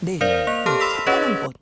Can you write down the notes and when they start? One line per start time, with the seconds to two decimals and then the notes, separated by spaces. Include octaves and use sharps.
0.21 A#4 C5 D5 F5
0.47 A#3 F7
0.66 G4 A4 A5 C6 F6
0.80 B5 C6 E6 B6 F7
1.07 C#4 G#4 B4 C#5 D#5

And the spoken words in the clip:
네. 네. 예. 차 파는 곳.